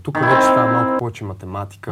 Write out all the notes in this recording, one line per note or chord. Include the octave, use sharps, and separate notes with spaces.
D#3
E4
C4